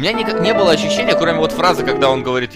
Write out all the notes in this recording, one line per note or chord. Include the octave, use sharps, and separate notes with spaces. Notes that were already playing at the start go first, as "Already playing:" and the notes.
A3 A4
A4
A3
B4
E3 E5
G#2 D5
G#2
G#2 D5
B3 E5
D5
B3
D2 D5
B3 C#5
B3 A4
E3 G#4
E3 F#4
G#4
F#2